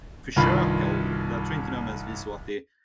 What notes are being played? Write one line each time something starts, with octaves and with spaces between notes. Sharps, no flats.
C2 G2 D#3 F4 B5